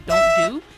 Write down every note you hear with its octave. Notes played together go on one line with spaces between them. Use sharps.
E5